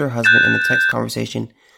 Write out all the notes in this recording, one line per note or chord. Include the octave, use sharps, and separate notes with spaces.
F#6 G6 A6 E7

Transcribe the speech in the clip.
her husband in a text conversation